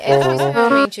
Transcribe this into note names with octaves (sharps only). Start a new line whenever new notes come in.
C#3
C3
C#3
A#3
C#4